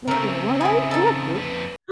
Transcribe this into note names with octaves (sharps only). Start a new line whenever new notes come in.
C#3 A3 C4 A#4
E4 G#4
D#4 A4
F2 B4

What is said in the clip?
なんていうの、笑い？ジョーク？